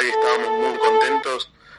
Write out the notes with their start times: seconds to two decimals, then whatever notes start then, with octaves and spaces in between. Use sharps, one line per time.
0.11 A4
0.44 A4
0.79 A4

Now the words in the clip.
que estábamos muy contentos